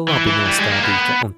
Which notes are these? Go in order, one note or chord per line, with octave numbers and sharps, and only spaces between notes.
E3
E3
G3
G#3
A#3
B3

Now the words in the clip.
labi nostādīta, un